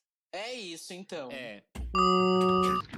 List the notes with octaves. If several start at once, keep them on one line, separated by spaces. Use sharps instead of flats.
F#3 D6 D#6